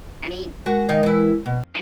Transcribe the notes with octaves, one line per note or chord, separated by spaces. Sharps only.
G#3 F#4 A#4
D#3 D#4 F5
E3 E4
B2